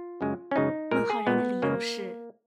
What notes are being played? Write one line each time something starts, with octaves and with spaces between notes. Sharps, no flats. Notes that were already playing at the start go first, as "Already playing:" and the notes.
Already playing: F4
F#2 C#3 G#3
C#4
F#2 C#3 G#3 D#4
A#2 G#3 A#4
G#4
A#2 G#3 B3
F#2 C#3 G#3 A#3